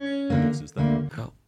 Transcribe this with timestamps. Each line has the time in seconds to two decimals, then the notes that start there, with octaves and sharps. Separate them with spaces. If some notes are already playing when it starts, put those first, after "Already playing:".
Already playing: C#4
0.30 D2 D3 A#3
0.77 D2 D3 A#3